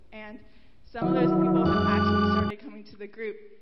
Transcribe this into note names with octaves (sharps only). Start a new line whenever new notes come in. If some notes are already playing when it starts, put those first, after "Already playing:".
D#3 F#3 E4
F#2 G#3 D6 F#6